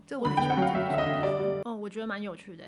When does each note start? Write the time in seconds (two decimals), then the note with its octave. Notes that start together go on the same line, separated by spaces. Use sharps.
0.25 D3 B5
0.37 D3 G5
0.50 F#5
0.57 F#3 F5
0.74 F#3 E5
0.90 D3 E5
0.98 D#5
1.06 D3
1.23 G3 D5
1.40 G3